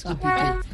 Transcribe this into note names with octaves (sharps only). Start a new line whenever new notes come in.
F#4